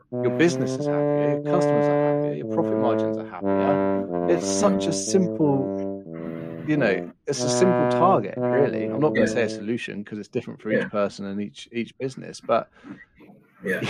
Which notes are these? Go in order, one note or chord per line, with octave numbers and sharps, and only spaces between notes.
B2
C3
D3
D3
A2
G2
F2
G2
A2
G2
E2
F2
B2
B2
A2
A2